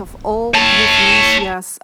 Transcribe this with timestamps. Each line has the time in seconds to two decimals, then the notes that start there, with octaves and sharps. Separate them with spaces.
0.54 C#5 A5